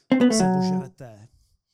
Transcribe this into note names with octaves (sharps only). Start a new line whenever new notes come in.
C4
B3
A3
F#3